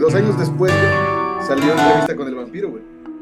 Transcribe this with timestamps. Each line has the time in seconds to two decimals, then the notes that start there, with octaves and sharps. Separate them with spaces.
0.08 B2 D3
0.68 G2 G4 C#5 D5
0.92 F#3 C#6
1.57 A#2 E3 C4
1.77 E3 A3 D4 F#5